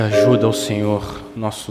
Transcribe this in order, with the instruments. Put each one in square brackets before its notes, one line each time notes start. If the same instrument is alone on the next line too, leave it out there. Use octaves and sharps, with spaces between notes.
[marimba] D4 G4 G#4 C5 D#5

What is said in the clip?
ajuda ao Senhor, nosso